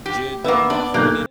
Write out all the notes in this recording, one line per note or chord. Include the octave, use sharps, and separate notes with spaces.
G4
A#3 B3 E5
D4
B1 A#3 F#6 G6